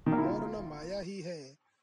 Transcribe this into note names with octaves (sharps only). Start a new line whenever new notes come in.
D#3
A#3
E4
F4